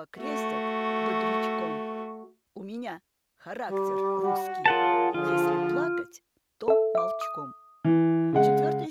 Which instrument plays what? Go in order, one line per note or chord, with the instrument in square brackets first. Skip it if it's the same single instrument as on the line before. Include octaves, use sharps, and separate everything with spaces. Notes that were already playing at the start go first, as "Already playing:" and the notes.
[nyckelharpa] A3 F#4
[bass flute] G3
[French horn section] F#4
[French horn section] F#3 A#4 [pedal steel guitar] F4 F#5 A5 [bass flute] G#4
[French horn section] D3 F3 [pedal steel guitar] F4
[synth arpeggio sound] A4 E5
E5 D6
D#6
[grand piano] E3
C#3 G#3 F#5